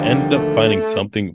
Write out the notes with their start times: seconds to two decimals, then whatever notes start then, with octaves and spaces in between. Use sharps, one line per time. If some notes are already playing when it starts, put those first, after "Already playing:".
Already playing: D#2 D3 F3 G3 A#3
0.34 A3